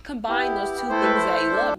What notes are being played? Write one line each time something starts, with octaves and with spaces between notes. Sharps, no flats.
B3 E4 G4
A3 E4 A4 C5
B4
C5
D4 A4